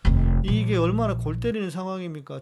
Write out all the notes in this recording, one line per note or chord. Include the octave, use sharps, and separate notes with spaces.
F1 D#2
A#1